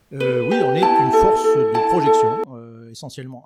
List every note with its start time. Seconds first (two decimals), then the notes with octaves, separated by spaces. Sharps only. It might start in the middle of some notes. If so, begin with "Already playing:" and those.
0.20 B4
0.51 G4
0.82 E4 A5
1.13 A4
1.44 A4
1.74 E4 A5
2.06 A4